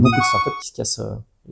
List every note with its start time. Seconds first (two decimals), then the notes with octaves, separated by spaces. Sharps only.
0.05 D#6
0.13 F#5
0.20 C#6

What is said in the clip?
beaucoup de startups qui se cassent euh,